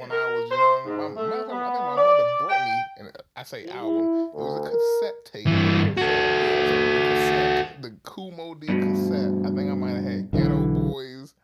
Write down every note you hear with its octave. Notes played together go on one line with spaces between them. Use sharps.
A#4
C5
G#2
A3
B3
D5
G5
E4
D2
A#4
G2 E3
F#4 A4
G2 B2
B1 D3 E3